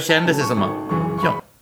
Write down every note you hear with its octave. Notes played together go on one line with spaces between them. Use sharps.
A5
C#3 F#3 A3 A5
C#6
G#1 C#6
F#2 C#3 E3 G#3 C#6
C#6
B5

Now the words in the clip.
kändes det som att, ja,